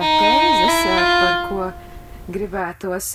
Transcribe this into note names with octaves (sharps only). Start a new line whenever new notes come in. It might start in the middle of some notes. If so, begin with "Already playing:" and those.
Already playing: D#4
E4
F4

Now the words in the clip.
tēzes, par ko gribētos